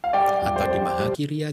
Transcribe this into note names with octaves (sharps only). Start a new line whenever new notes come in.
F5
G3 D5 G5
F2
C5
G3
G3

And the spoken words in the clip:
atau di Mahakiriya